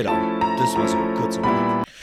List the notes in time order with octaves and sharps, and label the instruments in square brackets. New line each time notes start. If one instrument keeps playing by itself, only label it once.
[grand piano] F3 A3 C#4 E4 [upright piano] A5
[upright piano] A#5
[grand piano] F3 A3 C#4 E4 [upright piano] A#5
[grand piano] A#2 G3 B3 E4 [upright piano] B5